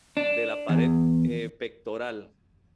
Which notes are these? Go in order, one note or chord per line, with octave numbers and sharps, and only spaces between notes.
D4
E2